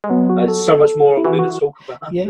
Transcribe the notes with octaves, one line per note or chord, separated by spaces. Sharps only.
G#3
F#3 B3
F#4
A4
E4
E3 F#4
F#4